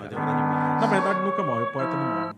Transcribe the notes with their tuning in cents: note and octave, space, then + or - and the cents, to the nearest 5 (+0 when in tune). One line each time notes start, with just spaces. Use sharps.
D#3 -35 B3 +15 D4 -35
C#5 +0 C#6 +30
F3 -5 E4 -30 E6 +45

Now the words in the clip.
Vai demorar demais. Na verdade, nunca morre. O poeta não morre.